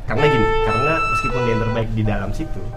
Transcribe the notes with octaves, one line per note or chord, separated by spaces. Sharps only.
A4
E6
B4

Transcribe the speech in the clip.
karena gini karena meskipun dia yang terbaik di dalam situ